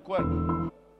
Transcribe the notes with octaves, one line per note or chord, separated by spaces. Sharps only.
E1 E2 D3 C6 E6
E3 C6 E6